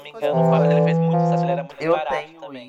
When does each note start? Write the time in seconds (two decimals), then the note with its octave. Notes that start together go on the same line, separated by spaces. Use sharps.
0.22 D3
0.32 C3 E3
0.59 D3
1.14 F3
1.48 F3